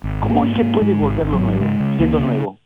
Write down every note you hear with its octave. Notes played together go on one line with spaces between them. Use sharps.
G#1
G#2
A#3
G#2
A#3
G#2
G#2 G#3
G#1
G#1
F#3
G#2
C#3 G#3
C#3
C#2 A#3
C#3